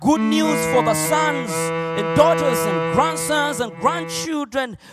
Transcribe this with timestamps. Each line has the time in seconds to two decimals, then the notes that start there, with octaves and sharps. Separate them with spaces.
0.15 A3
0.45 E3
0.75 D#3
1.05 E3
1.49 E3
3.72 E3